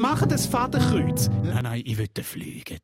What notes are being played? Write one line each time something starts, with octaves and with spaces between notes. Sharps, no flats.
A#1 F2 C#3 G3
F1 G2 D#3 B3
G2 A#2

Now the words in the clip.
machen das Fadenkreuz. Nein, nein, ich will fliegen.